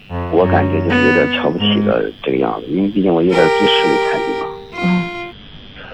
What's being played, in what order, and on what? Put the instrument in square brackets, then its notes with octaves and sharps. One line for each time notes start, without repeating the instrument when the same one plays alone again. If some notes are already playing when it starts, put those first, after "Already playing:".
[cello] F2
F#2
B3
G#2
G4 A#4
F4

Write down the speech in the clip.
我感觉就是有点瞧不起了这个样子，因为毕竟我有点低视力残疾嘛。嗯。